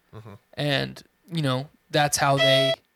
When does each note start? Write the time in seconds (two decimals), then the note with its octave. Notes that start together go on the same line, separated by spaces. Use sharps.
2.37 E5